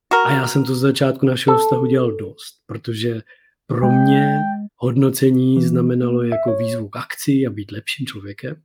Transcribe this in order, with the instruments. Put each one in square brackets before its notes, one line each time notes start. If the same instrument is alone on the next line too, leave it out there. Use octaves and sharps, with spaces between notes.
[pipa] F#4 A#4
[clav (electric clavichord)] A4
[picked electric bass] G#3 [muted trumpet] G5
[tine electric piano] E3
A#3
E5
C#5